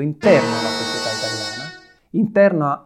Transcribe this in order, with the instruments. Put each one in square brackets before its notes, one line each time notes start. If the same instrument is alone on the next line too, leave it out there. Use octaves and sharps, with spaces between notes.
[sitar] G#2 D#3 A3 [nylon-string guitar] A#3 E4 [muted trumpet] F#4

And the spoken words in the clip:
interno alla società italiana, interno